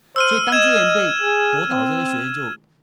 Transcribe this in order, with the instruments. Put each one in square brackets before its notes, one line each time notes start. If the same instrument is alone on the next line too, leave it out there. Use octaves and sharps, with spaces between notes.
[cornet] C5 [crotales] E6 F6 D#7
[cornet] D#5 [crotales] G#6 E7
[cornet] G#4
C4